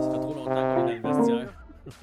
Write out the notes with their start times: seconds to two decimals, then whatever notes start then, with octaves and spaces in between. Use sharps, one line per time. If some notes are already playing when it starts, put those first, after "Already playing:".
Already playing: C3 D#4
0.46 C3
0.76 F4
1.04 D3 C4
1.18 A#3